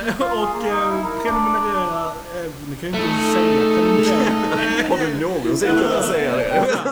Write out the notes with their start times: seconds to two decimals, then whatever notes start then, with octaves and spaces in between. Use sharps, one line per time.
0.21 F4
0.40 G#4
0.53 A#3
0.69 D#4
0.90 E4
1.04 A#4
1.26 D4
1.70 D4
2.94 A3 D#4 G#4 A4 E5
5.43 E4
5.64 F#6
5.87 E5
6.04 B3
6.32 D5
6.51 G5